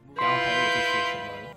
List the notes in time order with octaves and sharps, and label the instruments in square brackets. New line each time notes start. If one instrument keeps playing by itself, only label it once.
[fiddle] E4 F4 [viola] B4 [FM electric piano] C6 [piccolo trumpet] G6